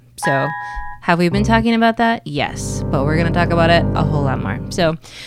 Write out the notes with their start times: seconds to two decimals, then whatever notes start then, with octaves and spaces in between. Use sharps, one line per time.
0.23 G#5 B5 G#6 A#6
1.32 C2 C3
2.47 G1 C3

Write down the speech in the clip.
So, have we been talking about that? Yes, but we're going to talk about it a whole lot more. So,